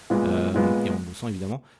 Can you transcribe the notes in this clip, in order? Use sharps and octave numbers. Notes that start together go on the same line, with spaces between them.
A#2 G#3 B3 F4
A#2 G#3 B3 F4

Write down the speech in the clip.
Euh, et en bossant évidemment.